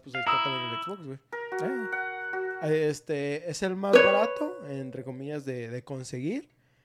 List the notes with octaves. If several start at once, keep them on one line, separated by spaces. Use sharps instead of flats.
F5
E4 A#5 D#6 E6
A#4
F#4
F#5
F#4
B4 C#5